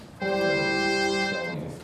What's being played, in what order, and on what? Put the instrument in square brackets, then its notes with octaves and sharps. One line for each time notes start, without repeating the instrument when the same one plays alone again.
[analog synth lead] G3 [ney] E4 [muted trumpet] C5